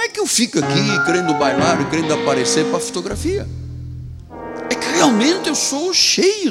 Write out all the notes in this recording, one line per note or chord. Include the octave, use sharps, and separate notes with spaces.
C#3
F6
F#5
A4
C#4
C2
C4 A#4
E1
E2 A2 A#3 C4 D#4